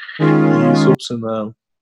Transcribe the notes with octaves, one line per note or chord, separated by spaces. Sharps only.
D#3 G#3 C#4 F4